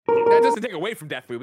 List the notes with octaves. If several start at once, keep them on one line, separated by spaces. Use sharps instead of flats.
A#4
A#4